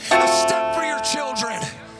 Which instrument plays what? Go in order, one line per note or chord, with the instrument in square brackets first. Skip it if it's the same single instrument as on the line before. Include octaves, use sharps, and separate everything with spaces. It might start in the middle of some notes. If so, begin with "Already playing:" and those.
[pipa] A3 C4 F4 F#4